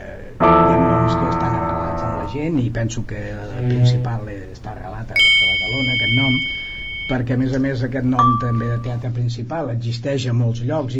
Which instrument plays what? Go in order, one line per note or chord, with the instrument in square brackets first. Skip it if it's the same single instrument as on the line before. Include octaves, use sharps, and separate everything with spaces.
[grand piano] E2 F3 E4 A4 D6
[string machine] B2
[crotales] C#7 G7
[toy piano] D6